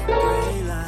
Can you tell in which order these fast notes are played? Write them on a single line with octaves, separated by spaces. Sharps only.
A4 A#4 C#5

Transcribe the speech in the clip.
归来。